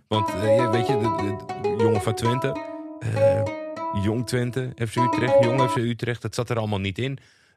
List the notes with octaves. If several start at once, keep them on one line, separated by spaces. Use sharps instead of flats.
E4
D#4
C#4
E4
F#4
G#4
E4
F#4
F#4
G#4
A#4
F#4
E4
D#4
C#4
D#4
E4
E4
D#4
C#4
D#4
E4